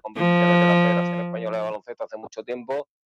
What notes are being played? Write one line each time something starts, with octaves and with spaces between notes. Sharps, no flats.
F3